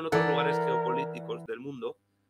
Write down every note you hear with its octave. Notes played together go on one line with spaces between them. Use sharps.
E3 A4 A#4 D5 F#5